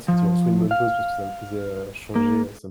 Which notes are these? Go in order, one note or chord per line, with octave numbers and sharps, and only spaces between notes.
F3
F5
A#3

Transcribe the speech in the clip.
ce qui était en soi une bonne chose parce que ça me faisait changer, ça